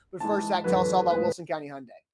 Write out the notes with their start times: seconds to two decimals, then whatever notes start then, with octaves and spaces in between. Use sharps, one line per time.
0.20 G#2 E3 G#3 A5
0.64 E2 D3 F#3 B4
1.10 A2 G#3 B4